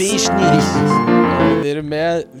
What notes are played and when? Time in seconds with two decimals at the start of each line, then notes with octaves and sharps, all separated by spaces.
0.09 A3 C4
0.25 F2 F5
0.42 D3 G3 F5
0.58 F2
0.74 D3 G3
0.90 A#2 C6
1.07 F3 A#3 D4 F4
1.23 F2
1.40 E3 A3